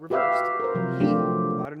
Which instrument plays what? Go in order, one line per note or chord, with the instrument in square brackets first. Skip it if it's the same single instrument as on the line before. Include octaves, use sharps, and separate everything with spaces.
[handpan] F#4 G4 B4 E5 F5
A#4 C5
C3 F3 F#3
F3 F#3 A3 D4 F4 G4